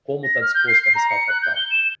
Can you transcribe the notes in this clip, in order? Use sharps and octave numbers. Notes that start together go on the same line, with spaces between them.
A#6
F6
G6
C7
C7
A#5
C#7
F#6
G6
G7
E7